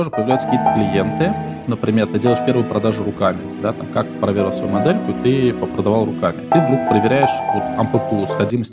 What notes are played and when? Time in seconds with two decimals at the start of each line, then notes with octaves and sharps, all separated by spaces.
0.13 E2 D#3 A3 D#4 D#5 F#5
0.31 E5 G5
0.48 F#5 A5
0.66 E5 G5
1.55 E3 B3 E4 A4
2.26 D#5 F#5
2.97 F#2 E3 B3 D#4 G4
4.39 F#2 F#3 B3 D#4 F#4 C5 E5
4.74 D#5 F#5
5.80 E3 B3 E4
6.52 E5 G5
6.87 F#5 A5
7.22 D#3 G3 C4 D#4 E5 G5
7.39 A5
7.49 G5
7.58 D#5 F#5
7.94 C5 E5
8.29 A4 C5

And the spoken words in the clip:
уже появляются какие-то клиенты, например, ты делаешь первую продажу руками, да, там как ты проверил свою модельку, и ты попродавал руками. Ты вдруг проверяешь вот АМППУ, сходимость